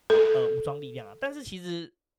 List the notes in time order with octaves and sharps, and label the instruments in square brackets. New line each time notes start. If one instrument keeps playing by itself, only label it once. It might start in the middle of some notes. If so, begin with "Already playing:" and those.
[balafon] A4